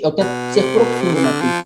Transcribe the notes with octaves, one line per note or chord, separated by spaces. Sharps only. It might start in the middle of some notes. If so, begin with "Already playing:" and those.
B2
C3
B2
C3
E3
D3
F3